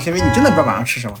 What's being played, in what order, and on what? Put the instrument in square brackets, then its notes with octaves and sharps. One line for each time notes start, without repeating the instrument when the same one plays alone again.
[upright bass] E2 G#2 [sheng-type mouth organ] C#4 G#5 B5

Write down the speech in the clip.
是因为你真的不知道晚上吃什么。